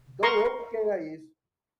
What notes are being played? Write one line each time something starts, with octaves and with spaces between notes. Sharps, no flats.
A#4 A#5 C6 C#6